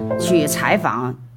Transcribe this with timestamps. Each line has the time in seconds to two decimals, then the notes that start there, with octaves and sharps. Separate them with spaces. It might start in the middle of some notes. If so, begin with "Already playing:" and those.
Already playing: A2
0.11 C5
0.19 F3
0.27 E5
0.45 F3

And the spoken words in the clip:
去采访